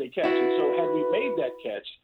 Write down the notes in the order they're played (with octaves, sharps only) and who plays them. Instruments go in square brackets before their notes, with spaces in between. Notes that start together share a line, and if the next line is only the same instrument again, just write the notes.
[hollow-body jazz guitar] E4 F#4 [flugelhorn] B4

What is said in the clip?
a catch. And so had we made that catch,